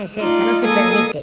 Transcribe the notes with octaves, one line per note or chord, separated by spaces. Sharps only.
A3 D#4 F4 D5
G#3 A#3 A4 D#6 G#6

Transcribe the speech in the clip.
es esa. No se permite